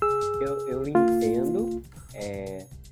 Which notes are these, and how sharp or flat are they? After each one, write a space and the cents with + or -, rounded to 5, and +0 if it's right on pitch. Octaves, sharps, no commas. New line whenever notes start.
G#4 +0 E6 +0
A#3 -45 F4 +0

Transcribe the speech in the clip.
Eu, eu entendo. É,